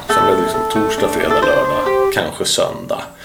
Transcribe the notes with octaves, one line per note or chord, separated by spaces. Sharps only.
A3 A4
A4
A4
A3
D4
D4
A4
D4 C5
D4
G4